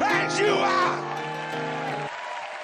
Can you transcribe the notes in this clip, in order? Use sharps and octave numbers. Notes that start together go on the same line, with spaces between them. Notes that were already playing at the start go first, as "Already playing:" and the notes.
Already playing: C3 A#3 D#4
D#3 G#3 F4
C3 F3 A#3
D3 G3 A#3
D#3 A#3 D5
C5
C3 D#3 A#3 A#4
D3 G#3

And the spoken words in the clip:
as you are.